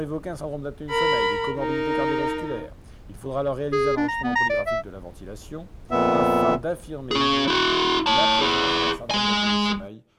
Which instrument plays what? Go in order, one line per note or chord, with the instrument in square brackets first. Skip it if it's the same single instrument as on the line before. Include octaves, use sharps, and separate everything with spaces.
[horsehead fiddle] A#4 B5
D#4 A#4
[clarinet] G#4
D4
A#5
B3
A#5
D5
E5
[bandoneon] F2 A#2 B3 E5
[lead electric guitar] C#4 G#4
E4 F#4
C#5 A5
E4 G#4
G#3 G#5